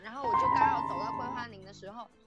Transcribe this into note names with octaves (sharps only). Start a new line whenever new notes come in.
A#5
C6
B5
A#5
A5